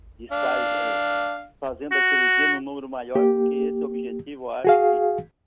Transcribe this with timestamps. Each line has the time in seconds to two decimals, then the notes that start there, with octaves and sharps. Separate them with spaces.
0.32 D4 F5
1.92 F#4
3.15 A#3 G4
4.65 F#4 G#4 F5